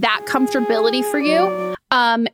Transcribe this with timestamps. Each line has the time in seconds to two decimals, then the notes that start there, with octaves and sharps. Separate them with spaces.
0.17 G#4
1.24 F#3 D5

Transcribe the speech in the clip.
that comfortability for you um